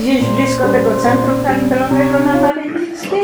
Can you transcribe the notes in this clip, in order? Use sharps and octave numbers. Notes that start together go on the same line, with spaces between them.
A#2 C5
G3 C#4
A#2
G3 C#4
C3 C#5
F4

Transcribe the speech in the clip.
gdzieś blisko tego centrum handlowego na Maryińskiej?